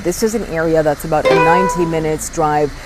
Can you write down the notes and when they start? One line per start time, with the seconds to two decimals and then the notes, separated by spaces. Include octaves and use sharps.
1.25 C5
1.30 G4
1.36 B4